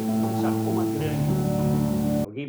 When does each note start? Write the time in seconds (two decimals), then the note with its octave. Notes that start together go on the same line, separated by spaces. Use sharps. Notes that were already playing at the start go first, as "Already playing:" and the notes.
Already playing: A2 A3
0.09 E4
0.24 A2
0.39 A2
0.53 A3
0.69 E4
0.83 A2
0.99 D2
1.14 D3
1.28 F#3
1.44 D4
1.59 D2
1.73 D3
1.89 F#3
2.04 D4